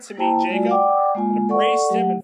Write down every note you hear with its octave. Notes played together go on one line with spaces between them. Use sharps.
A#3 E4 C5 G5 A5 A#5
G3 A3 F4 F#4 D5 G#5
D5 F#5 G5 D6
G#3 A#3 F4 G#5
A4 D5 F#5 C#6
F#3 A3 G4 F#5